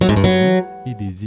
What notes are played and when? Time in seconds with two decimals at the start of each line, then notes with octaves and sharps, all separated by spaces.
0.01 F#3
0.09 G#2
0.16 G2
0.24 F#3